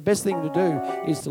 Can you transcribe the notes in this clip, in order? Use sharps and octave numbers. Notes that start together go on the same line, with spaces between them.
C#4 D#5 A#5
C#4 F#4 E5 F#5
D5 F#5
G4 D5 F#5